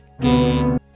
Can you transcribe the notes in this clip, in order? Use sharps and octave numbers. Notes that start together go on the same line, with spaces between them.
D2 C3 B3